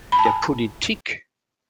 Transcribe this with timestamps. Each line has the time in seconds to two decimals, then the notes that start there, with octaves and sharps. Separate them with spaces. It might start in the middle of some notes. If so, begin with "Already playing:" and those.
0.12 B5
0.19 A5
0.25 G#5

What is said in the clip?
der Politik